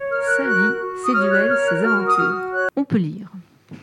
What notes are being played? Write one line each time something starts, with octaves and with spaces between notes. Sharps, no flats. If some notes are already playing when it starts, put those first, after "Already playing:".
Already playing: C#5
A#4 F6
F#6
F#4 F#6
F#4
D#6
C#5 F6
F#6
A#4 F6
F#6
F#4 F6
D#6
F#4 F6
C#5 F#6